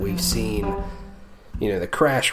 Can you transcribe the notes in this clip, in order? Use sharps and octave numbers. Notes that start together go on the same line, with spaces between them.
F#3
F3
E3
F3
F#3
F#3
G3
G3
A#3